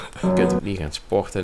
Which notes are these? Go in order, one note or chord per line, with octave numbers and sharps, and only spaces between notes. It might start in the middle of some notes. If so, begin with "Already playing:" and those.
F#2
B3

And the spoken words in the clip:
je kunt ook niet gaan sporten.